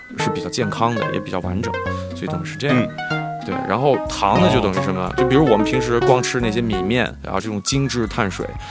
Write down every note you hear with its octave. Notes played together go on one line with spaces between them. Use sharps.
D#3 A4
D#3
C#5
D#3 C5
F#2
A#4
C5
F#2 C#5
D#3
D#3 D#5
F#5
D#3 F5
C4
D#4
F#3 D#5
C#3 C#5
C4 F#4
F#4
A4
D#4
A4
C#3 F#4
F#3
F#4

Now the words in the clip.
是比较健康的，也比较完整，所以等于是这样。对，然后糖呢就等于什么？就比如我们平时光吃那些米面，然后这种精致碳水，